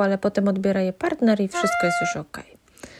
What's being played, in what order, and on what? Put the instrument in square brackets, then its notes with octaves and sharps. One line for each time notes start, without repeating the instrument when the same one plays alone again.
[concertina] F4
E5
F5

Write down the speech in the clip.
ale potem odbiera je partner i wszystko jest już ok.